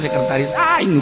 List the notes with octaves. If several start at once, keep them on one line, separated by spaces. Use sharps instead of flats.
C5 D#5 A5